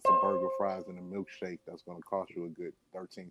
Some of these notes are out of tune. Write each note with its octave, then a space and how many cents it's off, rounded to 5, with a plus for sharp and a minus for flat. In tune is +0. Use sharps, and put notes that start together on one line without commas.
C5 +25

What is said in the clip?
some burger fries and a milkshake that's going to cost you a good 13